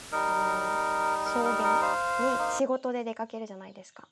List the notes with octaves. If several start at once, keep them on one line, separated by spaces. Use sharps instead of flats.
G3 D#4 A#4
A#4
A#4
A#4
C5 F5
A#3 D#4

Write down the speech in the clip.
この草原に仕事で出かけるじゃないですか。